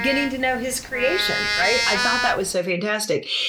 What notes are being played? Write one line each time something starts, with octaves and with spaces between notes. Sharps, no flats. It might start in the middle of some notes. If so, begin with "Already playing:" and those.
Already playing: A#3
G#3
A#3
B3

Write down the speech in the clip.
getting to know His creation, right? I thought that was so fantastic.